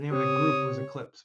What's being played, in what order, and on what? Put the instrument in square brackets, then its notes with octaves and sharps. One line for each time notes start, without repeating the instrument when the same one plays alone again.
[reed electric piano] C#3 C4 G4 [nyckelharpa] C#5 [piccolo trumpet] D#6